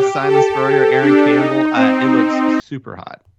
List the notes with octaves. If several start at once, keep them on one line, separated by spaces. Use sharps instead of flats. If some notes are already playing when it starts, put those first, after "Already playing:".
Already playing: G4
A4
D4
D#4
C4